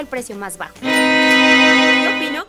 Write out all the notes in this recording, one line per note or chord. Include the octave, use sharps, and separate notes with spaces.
C4 D#4 B4